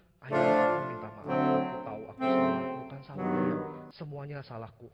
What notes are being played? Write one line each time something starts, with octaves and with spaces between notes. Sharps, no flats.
A2 F3 A3 D4 F4
D3 F#3 A3 C4
C#3 F#3 A3 C4
G2 D#3 F#3 B3